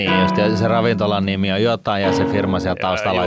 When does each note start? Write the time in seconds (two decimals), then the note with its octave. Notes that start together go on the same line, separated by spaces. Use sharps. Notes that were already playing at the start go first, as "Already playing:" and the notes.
0.06 D#3 F#3 E4 B4
2.04 A#2 C#3 E3 C#4 A#4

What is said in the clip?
Niin just, ja se ravintolan nimi on jotain ja se firma siellä Ja, taustalla on